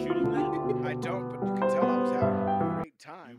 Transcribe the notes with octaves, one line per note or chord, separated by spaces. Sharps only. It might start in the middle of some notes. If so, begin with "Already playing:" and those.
Already playing: D2 B3 E4
F4
D3
G4
B2
B3
G3
C5
B3 C5
G2 E5
G5
E3